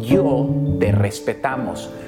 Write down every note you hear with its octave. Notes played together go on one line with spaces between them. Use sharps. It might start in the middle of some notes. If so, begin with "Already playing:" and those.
D3 C#4
D3
D3
F#2
G#2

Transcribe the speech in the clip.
yo te respetamos.